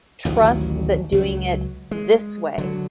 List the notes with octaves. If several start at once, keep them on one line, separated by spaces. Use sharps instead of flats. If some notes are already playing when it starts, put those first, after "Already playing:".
A1 D2 D#3 F#3
C#2 F#3
G#3
D3 F#3